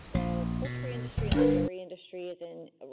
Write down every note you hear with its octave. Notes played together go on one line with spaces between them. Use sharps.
A#1
B2
D1
G1 D4 A#4 B4